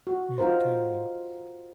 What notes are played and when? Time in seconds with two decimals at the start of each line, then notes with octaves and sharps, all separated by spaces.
0.07 F#4
0.38 D#4 F4 A#4 C5